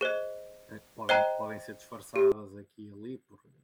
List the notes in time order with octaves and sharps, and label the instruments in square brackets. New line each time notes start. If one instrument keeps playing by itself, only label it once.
[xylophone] G#4 C5 D#5
C5 D#5 G5 A#5
G4